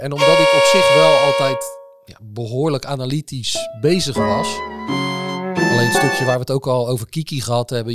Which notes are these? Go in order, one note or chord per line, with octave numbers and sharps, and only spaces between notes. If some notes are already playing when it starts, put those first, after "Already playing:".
A#4 C#5
E5
D2 G#4 C#5 D#5 B5
C#3 F#3 C6
E3 F3 G#3 A5
G4 C#5 F#5